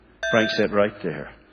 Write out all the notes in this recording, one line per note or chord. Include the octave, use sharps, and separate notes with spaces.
E5 G6
E5